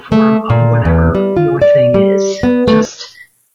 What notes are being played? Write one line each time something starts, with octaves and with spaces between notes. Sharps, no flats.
A3
A#2
E2
G3
F4
D5
G3
B3
A3